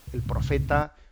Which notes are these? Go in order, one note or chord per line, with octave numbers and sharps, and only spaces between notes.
C2
C2
C2